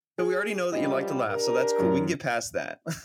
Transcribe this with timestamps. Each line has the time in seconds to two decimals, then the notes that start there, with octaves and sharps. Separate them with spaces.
0.18 G#4
0.72 F#2 F3 G3 D#5
1.30 D4 G4 A#4
1.79 F#2